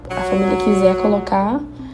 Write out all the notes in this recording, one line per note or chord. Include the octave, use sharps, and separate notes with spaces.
F#3